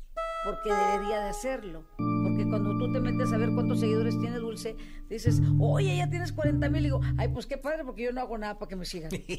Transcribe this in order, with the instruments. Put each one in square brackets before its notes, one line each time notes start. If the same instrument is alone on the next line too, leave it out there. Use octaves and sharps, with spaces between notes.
[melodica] E5
G#4
[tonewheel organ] A#2 F3 A3 D4 D6
[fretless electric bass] G#2 D3 D4
D1 C3 D4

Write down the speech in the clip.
porque debería de hacerlo. Porque cuando tú te metes a ver cuántos seguidores tiene Dulce, dices, oye, ya tienes 40 mil. Y digo, ay, pues qué padre, porque yo no hago nada para que me sigan.